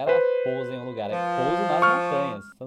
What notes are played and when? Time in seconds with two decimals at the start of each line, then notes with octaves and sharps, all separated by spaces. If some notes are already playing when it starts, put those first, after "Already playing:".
0.07 B4 C5
1.11 F3
1.82 C#6 F6